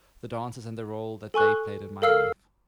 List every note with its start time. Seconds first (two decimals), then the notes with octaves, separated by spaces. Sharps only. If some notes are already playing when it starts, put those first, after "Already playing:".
1.34 A4 G#5 C#6 F#6
2.02 A4 A#4 F5 E6 F6 C7